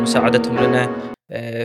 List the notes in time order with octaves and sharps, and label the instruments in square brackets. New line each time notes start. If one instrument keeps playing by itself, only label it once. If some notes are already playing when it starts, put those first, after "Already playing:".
Already playing: [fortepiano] B2 G#3 C#4 [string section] A#3
[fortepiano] E2
B2 G#3 C#4 F#4